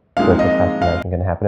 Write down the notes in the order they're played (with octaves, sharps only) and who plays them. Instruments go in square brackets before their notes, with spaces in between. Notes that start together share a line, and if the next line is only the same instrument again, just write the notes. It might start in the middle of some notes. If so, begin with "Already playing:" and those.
[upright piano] A#2 F3 G#3 C4 D#4 [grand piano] F5
[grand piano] D#5
F5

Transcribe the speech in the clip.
where procrastination can happen.